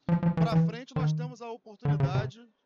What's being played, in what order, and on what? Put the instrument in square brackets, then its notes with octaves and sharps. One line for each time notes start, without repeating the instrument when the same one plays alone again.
[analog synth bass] F3
F3
E3
E3
D#3
D3
C#3
C3